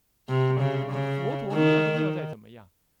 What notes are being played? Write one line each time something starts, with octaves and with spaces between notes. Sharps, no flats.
C3
C#3
C#3
D#3